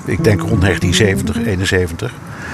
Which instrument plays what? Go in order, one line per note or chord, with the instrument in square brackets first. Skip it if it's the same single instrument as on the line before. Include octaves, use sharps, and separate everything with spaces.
[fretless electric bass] G2 D3 E3
F2 C#3
F#2 D3 F3
F#3
F#3
F2 C3 G3
A3
A#3